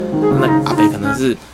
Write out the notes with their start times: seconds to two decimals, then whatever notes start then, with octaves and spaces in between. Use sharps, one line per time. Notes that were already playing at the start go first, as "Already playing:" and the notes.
Already playing: F3 F#3 G#3
0.13 D#3
0.21 G#4
0.31 C#3
0.37 F4
0.48 D#4
0.70 F4
0.76 D#4
1.03 C#4